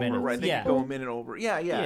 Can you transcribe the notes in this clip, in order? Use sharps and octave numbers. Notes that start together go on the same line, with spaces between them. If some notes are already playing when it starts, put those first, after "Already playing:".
Already playing: B3
C4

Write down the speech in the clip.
minutes. Right. They yeah. can go a minute over. Yeah, yeah.